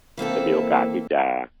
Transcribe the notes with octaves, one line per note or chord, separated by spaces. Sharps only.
E3 A#3 C4 A4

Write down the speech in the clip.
จะมีโอกาสที่จะ